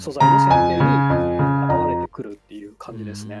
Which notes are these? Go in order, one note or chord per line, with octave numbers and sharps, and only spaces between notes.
C#3 A#5
F2 G#5
C#3
F2
C#3
F2 A#5